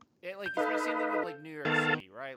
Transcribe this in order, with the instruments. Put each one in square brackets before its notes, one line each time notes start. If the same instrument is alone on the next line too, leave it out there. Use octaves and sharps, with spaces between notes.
[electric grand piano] G6
[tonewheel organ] D#4 B4 [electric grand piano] A4 F5
[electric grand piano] D#3 B3 [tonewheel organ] A4 F5 A5